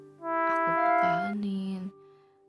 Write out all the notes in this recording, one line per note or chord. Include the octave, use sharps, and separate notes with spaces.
E4
F5